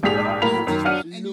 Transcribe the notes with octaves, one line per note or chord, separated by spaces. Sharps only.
A#1 G#2 G4 G#4 B6 F7
A2 A#3 A#4 B5 B6 F7
F#2 D#3
F#3 D4 F#5 F6 D#7